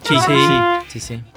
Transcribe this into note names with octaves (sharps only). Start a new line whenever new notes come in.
A#4
E4
F#4
E4
F4